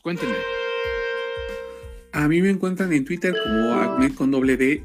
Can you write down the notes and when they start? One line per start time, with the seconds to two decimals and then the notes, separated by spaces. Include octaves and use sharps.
0.16 A#4 C5
3.33 A4 E5 G#6 F#7
3.72 G3 E4 G4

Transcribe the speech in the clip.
Cuéntenme. A mí me encuentran en Twitter como Ahmed con doble D.